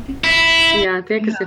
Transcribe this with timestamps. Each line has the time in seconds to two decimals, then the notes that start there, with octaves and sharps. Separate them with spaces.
0.24 E4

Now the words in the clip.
jā, tie, kas jā.